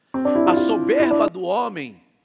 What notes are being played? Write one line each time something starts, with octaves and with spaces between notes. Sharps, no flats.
C4
D4
E4
F4
F4
E4
D4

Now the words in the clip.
A soberba do homem